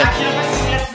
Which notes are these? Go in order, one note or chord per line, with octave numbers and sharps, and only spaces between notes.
A#2 D3 D#3 G#3